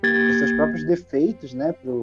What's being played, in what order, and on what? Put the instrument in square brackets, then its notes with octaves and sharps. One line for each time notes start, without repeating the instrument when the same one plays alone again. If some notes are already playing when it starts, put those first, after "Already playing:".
[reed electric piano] A#3 G4 G#6 A6